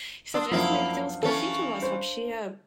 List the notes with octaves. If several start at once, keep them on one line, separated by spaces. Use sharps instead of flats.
D4 C6 D#6 E6
F#2 F3 A#3 D4 E4 E5 F5 C6
E3 C#4 A4 A6 C#7
C5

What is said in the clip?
И, соответственно, я хотела спросить у вас вообще,